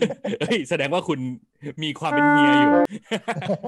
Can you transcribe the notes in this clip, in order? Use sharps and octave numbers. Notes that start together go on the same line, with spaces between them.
D4
F3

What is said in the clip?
เฮ้ยแสดงว่าคุณมีความเป็นเฮียอยู่